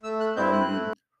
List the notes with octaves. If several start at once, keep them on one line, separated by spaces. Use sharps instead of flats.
A3 E6
F#6
C4 E4 G6
F#6
A3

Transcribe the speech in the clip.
Ähm,